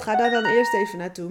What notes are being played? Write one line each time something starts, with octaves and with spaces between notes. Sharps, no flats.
F#5
A#6
F#6
A#5